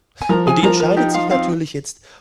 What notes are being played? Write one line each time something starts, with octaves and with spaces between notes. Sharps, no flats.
G#5
F3 A#4 A#5
G#4 G#5
F3 A#4 A#5
A#4 A#5
D#4 G4 G5
F4 F5
C4 F4 F5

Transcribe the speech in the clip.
Und die entscheidet sich natürlich jetzt